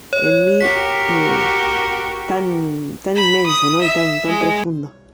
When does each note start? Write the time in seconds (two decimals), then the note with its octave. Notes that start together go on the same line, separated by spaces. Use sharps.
0.13 C#5
0.61 F#4 G4 A#4 B6
3.15 B5
3.46 D#6
3.81 E5
4.28 G#3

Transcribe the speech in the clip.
en mí eh, tan, tan inmenso, ¿no? Y tan, tan profundo.